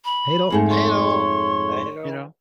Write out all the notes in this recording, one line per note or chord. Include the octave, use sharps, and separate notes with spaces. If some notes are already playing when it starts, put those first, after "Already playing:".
B5
F2 G#2 A3
C#5 C6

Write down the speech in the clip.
Hej då! Hej då! Hej då!